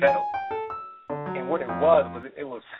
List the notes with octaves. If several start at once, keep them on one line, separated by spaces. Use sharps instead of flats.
G#5
G5
A4
E6
D3
F#3
F2